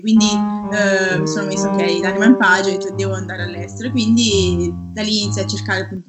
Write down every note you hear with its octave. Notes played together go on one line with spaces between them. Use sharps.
G#3
G3
D#3
G3
G3
G3
G#2
G2
G#2
F2
G#2